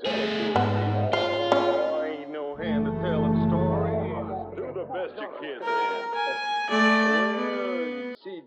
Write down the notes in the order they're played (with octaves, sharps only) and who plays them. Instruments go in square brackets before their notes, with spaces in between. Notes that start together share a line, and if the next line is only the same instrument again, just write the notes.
[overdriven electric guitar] A3 G#4
[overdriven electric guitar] G#2 [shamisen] B3
[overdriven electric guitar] F4 [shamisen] F5
[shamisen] C#4
[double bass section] F#1 C#3 E3 F#3 A3
[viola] A#4
G#5
A3 D5
B3